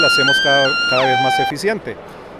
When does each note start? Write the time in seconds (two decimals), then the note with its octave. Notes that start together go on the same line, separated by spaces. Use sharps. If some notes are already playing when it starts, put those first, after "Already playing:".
Already playing: F6
0.28 G6
0.65 F6
1.04 G5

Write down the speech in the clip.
la hacemos cada, cada vez más eficiente.